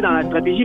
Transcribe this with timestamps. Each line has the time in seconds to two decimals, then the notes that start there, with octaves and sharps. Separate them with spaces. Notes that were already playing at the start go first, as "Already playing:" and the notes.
Already playing: C2
0.09 C3
0.23 F3
0.38 C3